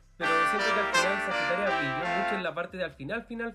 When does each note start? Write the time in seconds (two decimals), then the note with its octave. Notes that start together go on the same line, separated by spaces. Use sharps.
0.21 A3 D4 G4
0.57 G3 A#3 E4 G4 D5
0.93 A3 D4 G4 C5
1.30 A#3 D4 F4 D5
1.65 C4 E4 G4
2.02 A3 C4 F4 F5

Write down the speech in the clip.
Pero siento que al final Sagitaria brilló mucho en la parte de al final, final,